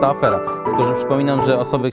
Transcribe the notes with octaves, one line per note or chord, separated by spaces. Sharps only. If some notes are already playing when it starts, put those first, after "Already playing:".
Already playing: E3 G3 D4 A4 C#5 C#6
E6
D5 D6
D5 D6
B2 A3 E4 A4 B5
A5
B4 B5
C#3 G3 C#4 A4 A5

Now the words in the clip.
ta afera. Tylko, że przypominam, że osoby,